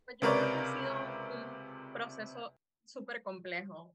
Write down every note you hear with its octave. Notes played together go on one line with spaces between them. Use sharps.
C#2 C3 A#4 B4 C#5 D5